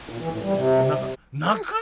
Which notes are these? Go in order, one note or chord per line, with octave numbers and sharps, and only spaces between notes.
A#2
E3
A2
G3
C3